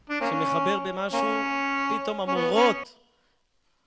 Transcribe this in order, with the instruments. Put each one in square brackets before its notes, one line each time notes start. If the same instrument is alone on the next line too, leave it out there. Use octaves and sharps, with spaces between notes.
[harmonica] D4
A#3 C#4
A#3 C#4
C#4
B3
C#4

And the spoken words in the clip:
שמחבר במשהו, פתאום המורות